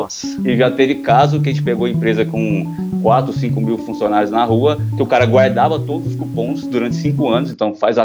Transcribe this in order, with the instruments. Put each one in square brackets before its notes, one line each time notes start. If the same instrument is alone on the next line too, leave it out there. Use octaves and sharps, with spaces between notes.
[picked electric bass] C#4
G3
C#3
C#4
C#4
C#4
D3
D3
D3
D3
F#3
F#3
E3
E3
E3
E3
E3
D4
F#3
F#3
C#3
C#4
C#3
C#3
D4
D4
D4
B3
B3
D4
A2
D4
A2
D4
B3
A2
G3
B2
B2
B2
C#4
B2
C#4
E3
C#4
C#4
C#4
E3
C#3
B3
E3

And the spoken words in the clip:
Nossa. E já teve caso que a gente pegou a empresa com 4, 5 mil funcionários na rua, que o cara guardava todos os cupons durante cinco anos, então faz a